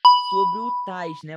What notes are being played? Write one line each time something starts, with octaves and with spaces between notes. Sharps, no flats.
B5